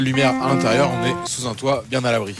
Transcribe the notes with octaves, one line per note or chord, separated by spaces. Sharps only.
C4
F3
F3
F4